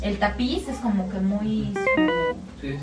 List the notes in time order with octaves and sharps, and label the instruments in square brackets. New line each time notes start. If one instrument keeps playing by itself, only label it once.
[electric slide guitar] G4
C5
D#4
B4